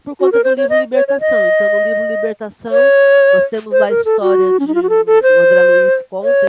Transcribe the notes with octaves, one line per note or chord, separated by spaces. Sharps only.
F#4
A#4
C5
C#5
D#5
C#5
C#5
D#5
C#5
C5
A#4
A4
F#4
C#4
D#4
F4
F#4
A4
A4
C5
C#5